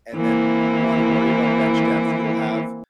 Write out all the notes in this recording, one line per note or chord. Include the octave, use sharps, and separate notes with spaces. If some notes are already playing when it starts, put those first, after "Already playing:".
E3 A#3 C4 E4